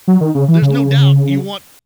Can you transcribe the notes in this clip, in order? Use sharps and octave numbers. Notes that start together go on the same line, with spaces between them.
F#3
D#3
C#3
E3
C#3